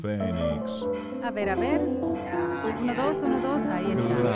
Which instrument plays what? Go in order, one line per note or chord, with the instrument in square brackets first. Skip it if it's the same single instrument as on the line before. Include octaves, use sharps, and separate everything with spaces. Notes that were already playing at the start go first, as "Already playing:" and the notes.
[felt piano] A2 [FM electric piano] E5
[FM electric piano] D5
[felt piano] A3
[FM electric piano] C5
[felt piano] G2 [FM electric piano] B4
[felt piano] C4
[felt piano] F2 [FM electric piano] G4
[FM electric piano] F4
[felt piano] B3 [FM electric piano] D4
[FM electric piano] C4
[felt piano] G1 [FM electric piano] E4
[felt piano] E3 [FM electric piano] F4
[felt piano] D2 [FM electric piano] A4
[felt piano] E3
[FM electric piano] G4
[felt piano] D2 [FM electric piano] F4
[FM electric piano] F4
[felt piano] A3
[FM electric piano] D4
[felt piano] A2 [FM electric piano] G4
[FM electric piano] F4
[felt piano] B3